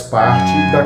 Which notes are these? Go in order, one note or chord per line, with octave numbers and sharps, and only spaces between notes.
F#2 F#3 G#5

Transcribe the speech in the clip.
parte da